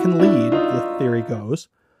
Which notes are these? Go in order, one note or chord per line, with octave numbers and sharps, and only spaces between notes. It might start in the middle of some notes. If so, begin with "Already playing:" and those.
Already playing: E4 F#4
D4 E4
D#4 F4